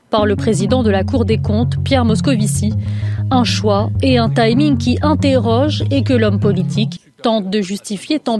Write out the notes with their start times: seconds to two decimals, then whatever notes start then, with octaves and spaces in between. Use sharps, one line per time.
0.18 C#4
0.22 F#2 C4
0.38 C#3 C#4
0.54 C#3
0.60 A#3
0.69 F#2 G#3
0.84 F#2 G#3
1.00 F#2
1.16 F#2
1.31 C#3
1.46 F#2
1.62 C#3
1.77 F#2
1.94 F#2
2.09 C#3 F3
2.25 C#3
2.39 C#3
2.55 F#2
2.71 G#2
2.86 G#2
3.02 G#2
3.18 G#2
3.33 G#2 F#3
3.48 G#2
3.64 G#2
3.79 G#2
3.95 F#2
4.10 C#3
4.26 C#3
4.42 C#3
4.52 F#3
4.57 C#3 G#3
4.72 F#2 A#3
4.88 F#2
5.04 F#2 F#3
5.19 G#2 F#3
5.35 G#2
5.51 G#2
5.66 G#2
5.81 G#2
5.97 G#2
6.13 G#2
6.28 G#2
6.43 C#3 F3
6.59 C#3
6.75 C#3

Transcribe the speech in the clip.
par le président de la Cour des comptes, Pierre Moscovici. Un choix et un timing qui interrogent et que l'homme politique tente de justifier tant